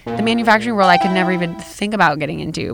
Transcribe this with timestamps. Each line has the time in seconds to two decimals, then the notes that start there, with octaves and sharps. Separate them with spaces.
0.06 A#2
0.82 G5
1.01 E4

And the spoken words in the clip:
the manufacturing world, I could never even think about getting into.